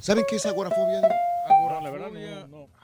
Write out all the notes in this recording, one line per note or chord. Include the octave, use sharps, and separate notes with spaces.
D5
C#5
D5
E5
E5
F5
G5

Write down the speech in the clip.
¿Saben qué es agorafobia, digo? Agorafobia. No, la verdad, no, no.